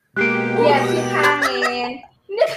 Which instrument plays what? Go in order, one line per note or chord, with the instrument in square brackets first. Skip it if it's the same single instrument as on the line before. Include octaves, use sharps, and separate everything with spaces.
[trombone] B2 [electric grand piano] G#3 A#3 [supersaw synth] G4 [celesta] F#6 C7 D7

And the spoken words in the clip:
Oh. Yes, yung hangin.